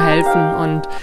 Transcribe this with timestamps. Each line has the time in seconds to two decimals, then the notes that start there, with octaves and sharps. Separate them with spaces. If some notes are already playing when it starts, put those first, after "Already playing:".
Already playing: C4 D#4 G4 A#4
0.11 G3 A#5
0.26 F5
0.31 D#4 G5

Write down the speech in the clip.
helfen und